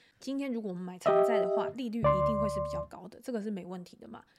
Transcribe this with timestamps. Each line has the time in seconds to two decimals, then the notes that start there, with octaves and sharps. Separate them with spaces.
1.06 G4 D#5 E5
2.03 D2 D5 C6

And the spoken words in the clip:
今天如果我们买长债的话，利率一定会是比较高的，这个是没问题的嘛。